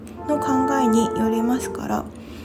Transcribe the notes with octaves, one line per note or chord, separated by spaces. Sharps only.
F4 A4
A2
F4
A#3
F4
A#3
F4
A#4
G3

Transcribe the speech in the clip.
の考えによりますから。